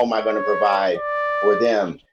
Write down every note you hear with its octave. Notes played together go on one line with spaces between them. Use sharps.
C#5
D5